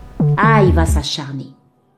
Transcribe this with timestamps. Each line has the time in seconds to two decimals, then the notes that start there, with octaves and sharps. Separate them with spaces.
0.20 D3
0.43 D3
0.68 D#2
0.88 C#2